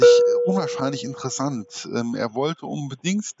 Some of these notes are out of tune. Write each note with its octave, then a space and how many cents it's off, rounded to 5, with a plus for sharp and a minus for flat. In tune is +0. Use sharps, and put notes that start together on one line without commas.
B4 -40